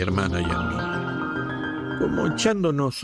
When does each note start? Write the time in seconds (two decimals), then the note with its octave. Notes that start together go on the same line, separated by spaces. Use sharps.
0.08 C3
0.30 F3
0.44 F6
0.50 A#2 D#6
0.65 F6
0.72 F3
0.79 G6
0.93 C3 G6
1.07 F6
1.14 D#3
1.21 D#6
1.35 C3 G6
1.49 G#6
1.56 D#3
1.63 G6
1.78 C3 F6
1.91 G6
1.99 D#3
2.04 F6
2.17 A#2 G6
2.31 F6